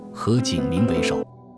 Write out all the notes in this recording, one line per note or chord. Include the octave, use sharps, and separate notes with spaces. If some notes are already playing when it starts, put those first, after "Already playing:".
Already playing: G#3 B3
C4
B3
C4
B3
A3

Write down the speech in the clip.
何景明为首，